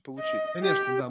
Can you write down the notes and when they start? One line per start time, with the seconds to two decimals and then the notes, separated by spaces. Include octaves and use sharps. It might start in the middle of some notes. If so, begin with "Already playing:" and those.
0.18 D#5
0.63 G4